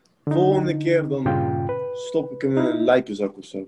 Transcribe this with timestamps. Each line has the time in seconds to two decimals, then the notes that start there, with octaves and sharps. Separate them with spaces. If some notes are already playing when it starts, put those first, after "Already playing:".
0.27 D3 D#4
1.26 G2 A#2 C#3 F4 G5
1.69 B4
2.57 D#4 E4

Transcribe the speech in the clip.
volgende keer dan stop ik hem in een lijkenzak of zo.